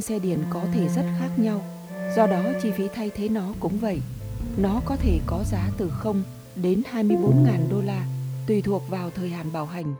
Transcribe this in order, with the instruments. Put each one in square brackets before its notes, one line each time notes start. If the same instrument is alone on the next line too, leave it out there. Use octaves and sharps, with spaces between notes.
[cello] F3
F#3 D5
[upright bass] F#3
B2
G#1
A#3
A#1
E2
D1
A#2
G2
G2
B2
[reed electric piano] F4
C3